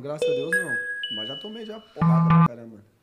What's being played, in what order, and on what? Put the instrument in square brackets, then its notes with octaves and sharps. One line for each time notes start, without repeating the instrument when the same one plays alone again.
[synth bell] B4
G#6
F#7
E3
E3